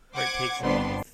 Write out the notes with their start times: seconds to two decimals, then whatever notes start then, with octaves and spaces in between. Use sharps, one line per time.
0.14 C5 F#5 D6 G#6
0.60 G1 F2 B3 D4 C6